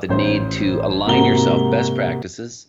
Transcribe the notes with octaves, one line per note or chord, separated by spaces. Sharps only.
A1 C5
G#2 C3 A#3 F#4 A#5 G7